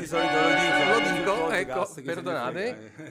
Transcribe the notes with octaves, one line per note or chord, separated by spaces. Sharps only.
D4 C#5 F#5 G#5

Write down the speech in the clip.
di solito lo dico. Lo dico, ecco, perdonate, frega.